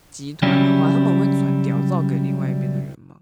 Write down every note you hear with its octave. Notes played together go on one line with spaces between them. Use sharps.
C#3 F#3 G3 C#4 E4 G4